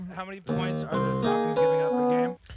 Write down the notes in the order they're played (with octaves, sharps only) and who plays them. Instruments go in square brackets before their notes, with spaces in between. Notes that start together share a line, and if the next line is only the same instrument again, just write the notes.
[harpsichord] D#2
C2 C6
A#3 D#4 G#4
C#4 B4
[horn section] B3